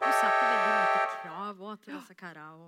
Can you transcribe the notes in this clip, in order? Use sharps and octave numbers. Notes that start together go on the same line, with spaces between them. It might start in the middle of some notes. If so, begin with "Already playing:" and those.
G4 A4 C#5 D#5 E5 G5